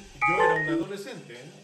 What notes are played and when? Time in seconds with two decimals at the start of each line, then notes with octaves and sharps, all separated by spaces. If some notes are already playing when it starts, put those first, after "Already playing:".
0.21 G#5 D#6 B6 C#7 D7
0.37 A4 B4 G#5 A5 C6 A6
0.56 A#6
0.68 E4